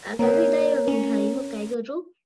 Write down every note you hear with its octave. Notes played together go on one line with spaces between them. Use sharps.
A#3 A#4 C#5 A#5
C#4